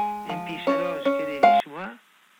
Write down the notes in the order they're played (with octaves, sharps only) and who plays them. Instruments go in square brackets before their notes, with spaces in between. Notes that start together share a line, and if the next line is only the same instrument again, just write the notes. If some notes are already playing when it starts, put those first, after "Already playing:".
Already playing: [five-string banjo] G#3 G#5
F3
C#4
C#4
G#3 F5